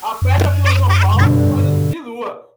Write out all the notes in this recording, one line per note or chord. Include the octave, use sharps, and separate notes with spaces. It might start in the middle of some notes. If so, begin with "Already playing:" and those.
F#2
G2 B2 D3